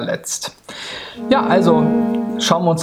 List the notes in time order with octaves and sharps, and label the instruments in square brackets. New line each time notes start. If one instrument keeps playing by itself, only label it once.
[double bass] G#3 A#3